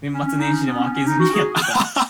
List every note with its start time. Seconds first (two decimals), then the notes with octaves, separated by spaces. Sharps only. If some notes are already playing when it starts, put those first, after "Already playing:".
0.14 C#4
0.27 C#4
0.40 D#4
0.54 C#4
0.67 B3
0.79 C#4
0.93 C#4
1.07 D#4
1.20 F#4
1.34 G#4